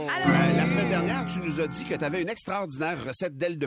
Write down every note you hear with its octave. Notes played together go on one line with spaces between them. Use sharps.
D2 F3 D6 F#6 B6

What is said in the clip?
Euh, Allô. la semaine dernière, tu nous as dit que tu avais une extraordinaire recette d'ailes de